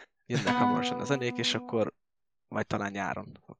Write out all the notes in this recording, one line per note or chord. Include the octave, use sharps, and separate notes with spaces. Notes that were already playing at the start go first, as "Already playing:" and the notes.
B3 F#5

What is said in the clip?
jönnek hamarosan a zenék, és akkor majd talán nyáron